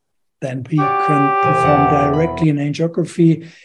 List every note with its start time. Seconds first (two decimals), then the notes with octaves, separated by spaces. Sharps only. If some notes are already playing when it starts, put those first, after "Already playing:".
0.79 F#4 G4 C#5 D5
1.44 E1 C3 G#5
1.63 E2 F#5 A5
2.13 B5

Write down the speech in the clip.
Then we can perform directly an angiography